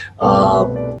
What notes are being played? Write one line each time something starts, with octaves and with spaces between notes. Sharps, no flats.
C2 B2 A3 C4 A4
B4
B4
D5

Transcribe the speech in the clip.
uh,